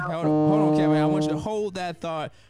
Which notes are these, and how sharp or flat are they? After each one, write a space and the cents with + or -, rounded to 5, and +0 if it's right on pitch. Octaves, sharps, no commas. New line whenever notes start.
D#3 -35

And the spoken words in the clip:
Hold on, hold on, Kevin. I want you to hold that thought.